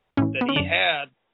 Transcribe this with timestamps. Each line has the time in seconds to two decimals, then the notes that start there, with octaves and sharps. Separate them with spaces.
0.17 A2 E3 C#4
0.41 B3
0.49 C#4
0.56 F#2 D3 D4